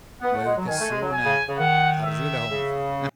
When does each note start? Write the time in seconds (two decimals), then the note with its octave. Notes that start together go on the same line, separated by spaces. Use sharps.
0.21 B3 F#5
0.33 A3
0.45 G#3
0.57 F#3
0.67 D#3 G#5
0.79 A3
0.90 G#3
1.01 F#3
1.13 G#5
1.24 C#3
1.47 C#3
1.58 D#3 F#5
2.04 E5
2.49 C#3